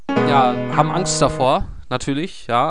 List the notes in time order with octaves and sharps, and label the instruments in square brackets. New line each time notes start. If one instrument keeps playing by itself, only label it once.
[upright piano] C#4
[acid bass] B2 [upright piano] G#3 B3
[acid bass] D#3